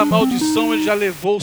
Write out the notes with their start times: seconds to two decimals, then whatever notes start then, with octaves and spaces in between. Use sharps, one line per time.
0.01 D4
0.11 F3
0.21 C4
0.31 B3
0.41 D#4